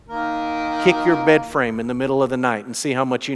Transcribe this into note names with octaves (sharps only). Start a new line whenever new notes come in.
D#3 A#3 A#4